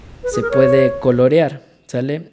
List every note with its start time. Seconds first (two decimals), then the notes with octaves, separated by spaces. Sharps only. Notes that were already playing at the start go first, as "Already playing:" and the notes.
0.24 B4
0.33 G#4
0.42 A#4
0.51 C#5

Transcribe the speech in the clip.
se puede colorear, ¿sale?